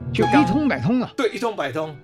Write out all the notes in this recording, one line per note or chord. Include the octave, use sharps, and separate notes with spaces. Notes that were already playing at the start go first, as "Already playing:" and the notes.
Already playing: F#1 E2 B2 A#3
G#5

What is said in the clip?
就一通百通了，对，一通百通。